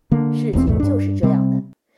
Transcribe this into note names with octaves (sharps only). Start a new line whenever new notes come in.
D3 A#3
E1 E2 G3 C4
B1 E2 A2 A3
G2 D4
C3 G3 C4